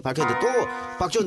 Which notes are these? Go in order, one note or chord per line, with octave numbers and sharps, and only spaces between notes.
B3 F4 A#4